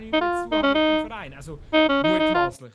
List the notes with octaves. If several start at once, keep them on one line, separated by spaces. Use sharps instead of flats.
D#4
F4
D#4
C#4
D#4
D#4
C#4
D#4
D#4
F4